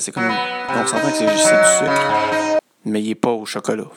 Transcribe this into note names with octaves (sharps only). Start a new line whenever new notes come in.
F#3
B3
C3
D#4
D#4
F#3
C#3
G#2
D#4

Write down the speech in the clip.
C'est comme. On s'entend que c'est du sucre, mais il n'est pas au chocolat.